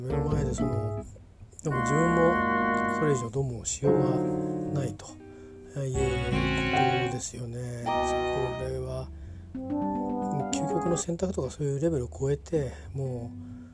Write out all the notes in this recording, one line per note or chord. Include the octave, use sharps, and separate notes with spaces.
C#2 D3 A#3 A4
B1 G#2 C3
A1 A#3 D4 G#4 E5
G#2
A#2 D#3 G#3 A#3 F#4 C6
D3 F#3 D#4 F4 C5
C2 G#2 B3 C#4 F#4
A#1 D3 G#3 C4 C#4 F#4
D3 F#5 G5
B2 D#5 G5 A#5 D6
C4
D4
G3
B3
B3
G3
F5
C#4
G#4
G4